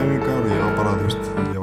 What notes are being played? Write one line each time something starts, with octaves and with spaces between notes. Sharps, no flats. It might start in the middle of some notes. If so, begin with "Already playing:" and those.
Already playing: G1 G2 E3 A3 A4 C#5
A4
G1 G2 E3 A3 A4
A#4
A4
D3 G3 D4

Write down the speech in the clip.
æfingar og ég var bara, þú veist, ég